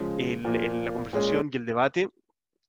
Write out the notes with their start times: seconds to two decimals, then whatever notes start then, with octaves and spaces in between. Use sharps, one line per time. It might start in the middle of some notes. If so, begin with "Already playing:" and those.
Already playing: C#3 F3 G#3
0.45 A#2 F3 A#3
1.13 A#2 G#3 C#4 G#4